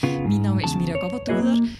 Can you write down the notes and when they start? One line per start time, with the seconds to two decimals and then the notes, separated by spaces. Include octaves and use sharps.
0.03 C#3 B3 F4
0.25 G#2
0.64 E2 C#3 A5
0.95 C#5
1.29 F#3 A#3 E4 F#4 G#4 D#5
1.40 A#3